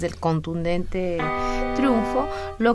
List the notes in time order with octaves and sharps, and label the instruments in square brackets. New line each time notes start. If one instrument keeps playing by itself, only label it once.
[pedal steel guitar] B3 D#6 [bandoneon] G4 D#5